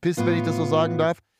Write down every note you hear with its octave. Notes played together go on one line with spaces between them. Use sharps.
A2 B3 F4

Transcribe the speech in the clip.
pisst, wenn ich das so sagen darf.